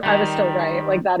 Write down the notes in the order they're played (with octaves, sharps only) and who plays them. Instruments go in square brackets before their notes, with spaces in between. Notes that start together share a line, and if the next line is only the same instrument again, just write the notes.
[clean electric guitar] D#3 G3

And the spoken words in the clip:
I was still right. Like that